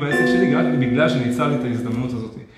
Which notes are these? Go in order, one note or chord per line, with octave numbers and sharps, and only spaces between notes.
B3 F4 F#4 A6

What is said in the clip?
בעסק שלי רק בגלל שניצלתי את ההזדמנות הזאת.